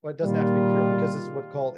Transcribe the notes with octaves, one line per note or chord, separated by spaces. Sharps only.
A#2 D#3 G3 F4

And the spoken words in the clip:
Well, it doesn't have to be pure because this is what's called